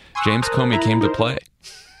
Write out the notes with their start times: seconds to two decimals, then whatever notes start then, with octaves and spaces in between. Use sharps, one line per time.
0.15 G#5 C6 C#6 D#6 E6 F#6
0.42 A#4 C5 A5 A#5 D#6 F#6
0.73 E4 A#5 B5
1.01 D#4 A#4 C5